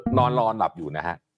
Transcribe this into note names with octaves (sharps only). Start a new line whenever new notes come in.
A#3
G#2
D3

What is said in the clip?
นอนรอนหลับอยู่นะฮะ